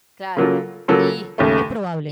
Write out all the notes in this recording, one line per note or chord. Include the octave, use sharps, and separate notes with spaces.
C#3 F#3 A#3 F4 A4
C#3 F#3 A#3 F4 A4
D#2 C#3 A3